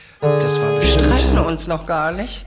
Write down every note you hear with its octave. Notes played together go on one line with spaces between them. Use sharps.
D3 G#4
C2